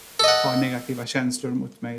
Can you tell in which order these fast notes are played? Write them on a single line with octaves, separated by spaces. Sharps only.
A4 D#5 F#5